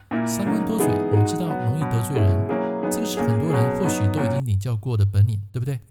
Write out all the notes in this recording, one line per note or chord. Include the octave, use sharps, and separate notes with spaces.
A#2 A#3 E4
C#3 F#3 A#3 D#4
E3 G#3 B3 D#4 G#4
G#3 D#4 F#4
F#3 B3 F#4
B2 F#3 B3 F#4
B2 G#3 C#4 E4
F#3 A#3 C#4 E4 G#4
F#3 B3 D#4 G#4
A#2 A#3 C#4 G#4
B2 F#3 C#4 G#4
F#3 B3 D#4
A#2 F#3 C#4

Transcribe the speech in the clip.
三观多嘴，我们知道容易得罪人，这个是很多人或许都已经领教过的本领，对不对？